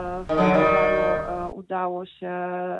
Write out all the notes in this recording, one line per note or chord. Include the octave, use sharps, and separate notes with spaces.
D#3
D3 F#3
D#3 G3